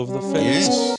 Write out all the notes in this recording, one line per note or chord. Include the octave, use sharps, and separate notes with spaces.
G3
C#4
B3
A#4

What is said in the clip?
of the fittest.